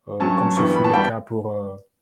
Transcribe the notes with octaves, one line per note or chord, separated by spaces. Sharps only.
G2 F#3 C#4 A5
G2 E3 G3 B3 C#6
B5
A5
G3 B3 D4 G5